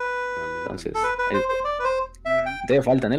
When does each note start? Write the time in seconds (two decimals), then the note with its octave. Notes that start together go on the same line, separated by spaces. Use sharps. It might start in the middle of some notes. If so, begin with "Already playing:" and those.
Already playing: B4
0.95 A4
1.03 B4
1.19 B4
1.34 C5
1.49 C5
1.64 D5
1.79 B4
1.84 C5
2.25 E5
2.46 G5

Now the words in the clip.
También. Entonces, Hay... faltan, ¿eh?